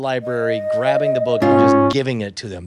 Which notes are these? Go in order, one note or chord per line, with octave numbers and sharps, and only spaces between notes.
D#5
G#2 C#4 F4